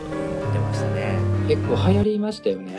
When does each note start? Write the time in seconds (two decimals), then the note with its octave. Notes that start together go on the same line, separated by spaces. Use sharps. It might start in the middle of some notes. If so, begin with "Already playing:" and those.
Already playing: D#3
0.11 G3 C#4
0.42 G#2 C#3
0.73 G#3 C#4 G4
1.03 G2 A#2
1.34 G#3 D#4
1.63 G2 C#3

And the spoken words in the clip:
持ってましたね。結構流行りましたよね。